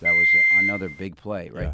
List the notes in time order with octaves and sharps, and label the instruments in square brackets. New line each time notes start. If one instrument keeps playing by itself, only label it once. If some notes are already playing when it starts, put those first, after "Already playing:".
[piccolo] C7